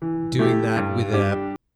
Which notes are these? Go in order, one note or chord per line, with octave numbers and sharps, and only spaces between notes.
E3
A3 E4 G4
G2
G3 D4 G4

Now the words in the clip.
doing that with a